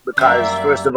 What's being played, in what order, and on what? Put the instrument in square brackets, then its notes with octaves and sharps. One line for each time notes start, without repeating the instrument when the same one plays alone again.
[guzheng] F#2 G3 A#3 [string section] D5 E5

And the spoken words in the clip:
because, first of